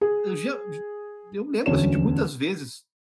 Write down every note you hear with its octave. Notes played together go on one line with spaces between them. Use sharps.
G#4
E1 D2 C#4 C#5 E7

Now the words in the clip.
eu, eu, lembro assim de muitas vezes,